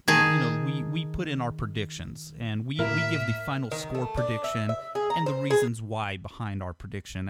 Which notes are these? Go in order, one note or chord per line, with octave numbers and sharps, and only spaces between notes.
D#3 G#4 A5
A2 A#3 E4 A#4 E5 F6
D#3
A3
D4
E5
E5
G#4
A#5
C5
G#4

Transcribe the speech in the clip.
you know, we we put in our predictions and we we give the final score prediction and the reasons why behind our prediction.